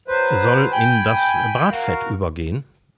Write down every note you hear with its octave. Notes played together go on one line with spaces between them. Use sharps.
F#3 B4 C5
G5 G#5 B5 G6
F#4 A#4 F5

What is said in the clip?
soll in das Bratfett übergehen,